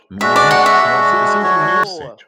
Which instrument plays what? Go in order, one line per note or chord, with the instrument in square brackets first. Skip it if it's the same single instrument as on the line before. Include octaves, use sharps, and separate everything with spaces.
[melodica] G#3 D4 F#4 [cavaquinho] E5
[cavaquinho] D5
F#5
E5
[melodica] G#3 D4 F#4
D4 F#4 C#5